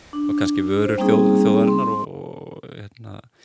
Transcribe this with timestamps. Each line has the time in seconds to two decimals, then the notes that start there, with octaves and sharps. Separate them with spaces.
0.13 D4
0.82 C5
0.98 G3 A#3 C4 C#4 D#4 G#4
1.68 C6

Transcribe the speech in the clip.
og kannski vörur þjóð, þjóðarinnar og hérna,